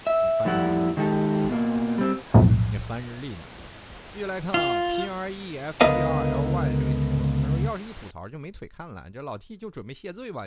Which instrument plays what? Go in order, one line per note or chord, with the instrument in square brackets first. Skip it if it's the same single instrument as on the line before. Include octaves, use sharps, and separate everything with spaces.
[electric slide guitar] E5
A2 F3 G3 E4 F#5
D#3 G#3 G4 A4
B2 A#3
G3 C4
[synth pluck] B1 F2 A2
[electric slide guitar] F4
[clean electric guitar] C#2 D3 B3 A#4 D#5 F5